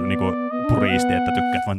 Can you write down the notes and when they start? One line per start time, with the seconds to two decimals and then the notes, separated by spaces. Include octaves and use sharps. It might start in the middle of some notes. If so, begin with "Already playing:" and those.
Already playing: B3 D5
0.51 B3 D#5
0.64 D4
0.77 B3
0.89 B3 F#5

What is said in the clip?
niinku puristi, että tykkäät vaan